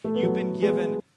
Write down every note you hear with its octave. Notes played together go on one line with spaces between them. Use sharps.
A3
B3
F#3 A3
G#3 B3